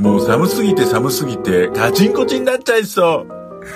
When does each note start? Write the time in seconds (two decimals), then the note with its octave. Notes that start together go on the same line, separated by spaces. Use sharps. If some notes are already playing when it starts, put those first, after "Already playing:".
0.05 A2 F3 G#3 B4
0.26 A#4
0.47 G4
0.67 F#4
1.72 G4
1.93 G#4
2.14 A#4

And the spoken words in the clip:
もう寒すぎて寒すぎて、カチンコチンになっちゃいそう。